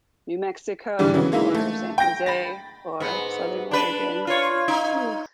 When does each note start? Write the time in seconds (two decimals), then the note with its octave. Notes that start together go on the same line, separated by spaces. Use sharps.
0.99 G#2 D3 E3 G3
1.14 C#3 E3 F#3 B3
1.32 G#3 A#3 D#4 E4
1.54 A3
1.98 G5 G6 A#6 D7
2.26 B5 A6 A#6
3.00 G#2 B3
3.71 D4 B4
4.27 F4 C#5
4.68 D#4